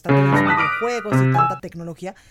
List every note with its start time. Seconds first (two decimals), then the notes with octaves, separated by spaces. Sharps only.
0.09 C#3
0.32 G2 A#6
0.45 A5 D#6 F#6 B6
0.57 D6 D#6 F6 D7
1.12 C3
1.35 G#5 E6